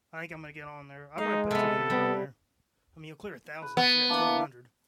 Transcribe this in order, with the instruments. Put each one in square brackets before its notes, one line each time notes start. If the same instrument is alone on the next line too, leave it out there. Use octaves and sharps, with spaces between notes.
[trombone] G#3 [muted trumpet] D#4 [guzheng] F5
[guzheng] C3 B3 [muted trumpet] A4
[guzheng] G3 [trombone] B3
[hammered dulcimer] B4
[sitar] B3
[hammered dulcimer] E3 A#3 D4